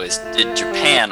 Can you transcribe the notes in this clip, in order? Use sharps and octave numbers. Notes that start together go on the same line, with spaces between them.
A3
A3 F4
A#3
A3
G3